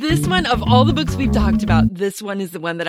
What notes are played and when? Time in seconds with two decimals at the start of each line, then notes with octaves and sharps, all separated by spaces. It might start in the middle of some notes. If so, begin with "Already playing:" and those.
0.10 D3
0.23 F#3
0.38 C4
0.54 D#2
0.66 A2
0.89 E3
1.08 F#2
1.23 C#2
1.40 D2
1.53 G#3
1.67 A1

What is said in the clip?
this one of all the books we've talked about, this one is the one that